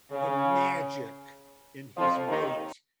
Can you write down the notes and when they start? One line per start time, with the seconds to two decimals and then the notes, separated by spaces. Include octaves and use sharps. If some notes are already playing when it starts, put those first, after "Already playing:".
0.11 C#3
1.97 F2 F3
2.28 D#2 D#3